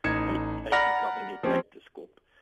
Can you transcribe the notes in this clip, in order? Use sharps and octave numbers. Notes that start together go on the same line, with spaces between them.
A1 D#4 G#6 C#7 E7
D5 F#5 A#5 B5 F6 A#6
F3 C4 C#4 G4